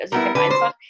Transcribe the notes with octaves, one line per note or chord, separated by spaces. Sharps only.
G3 B3 E4 A#4
D3 B4
C5